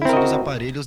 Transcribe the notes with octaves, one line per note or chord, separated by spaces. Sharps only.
C4 E4 F#4 A#4 D#5